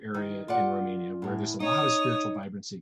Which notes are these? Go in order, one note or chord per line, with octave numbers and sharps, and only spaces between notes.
D#3
F4 D5 F#5
E2 A2
D#4 C#5 D#6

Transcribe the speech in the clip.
area in Romania where there's a lot of spiritual vibrancy